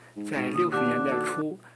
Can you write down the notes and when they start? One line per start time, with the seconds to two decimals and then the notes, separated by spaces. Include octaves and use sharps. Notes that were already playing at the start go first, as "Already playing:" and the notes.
0.16 G#2
0.36 G#2 B2
0.54 D#2 D#6
0.72 D3 F3 D4 G4 D6 F#6
1.11 F#4 A4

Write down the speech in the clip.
在六十年代初